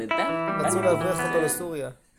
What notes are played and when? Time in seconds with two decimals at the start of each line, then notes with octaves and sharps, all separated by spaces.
0.11 E4
0.29 E3
0.48 G3
0.65 A2
0.83 E4
1.01 E3
1.19 B3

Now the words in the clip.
אדם בא רצו להבריח אותו. לסוריה.